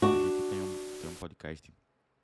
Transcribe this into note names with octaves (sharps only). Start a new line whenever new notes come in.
D4 F#4